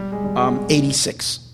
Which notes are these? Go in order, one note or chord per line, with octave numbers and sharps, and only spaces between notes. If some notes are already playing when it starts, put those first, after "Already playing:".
Already playing: G3
G#3
G3
G#3